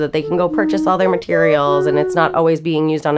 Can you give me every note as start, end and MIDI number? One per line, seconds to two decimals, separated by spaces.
0.21 0.41 69
0.49 0.88 63
1.00 1.19 70
1.31 1.54 74
1.66 2.38 66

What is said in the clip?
that they can go purchase all their materials and it's not always being used on